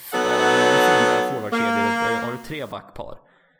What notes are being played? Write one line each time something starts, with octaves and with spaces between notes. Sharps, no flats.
F#3 B3 D#4 A4 C#5 F#5
A#3